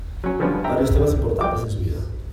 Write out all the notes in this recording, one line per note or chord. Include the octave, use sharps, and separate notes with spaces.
F#3 C#4
D3 F3 G3 B3 C#4
E5 G5 A#5
G5 D6